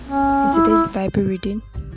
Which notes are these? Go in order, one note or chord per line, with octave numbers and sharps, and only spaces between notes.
C#4
E4
E4